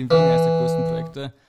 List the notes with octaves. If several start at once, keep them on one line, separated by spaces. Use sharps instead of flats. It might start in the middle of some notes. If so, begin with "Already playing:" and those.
E3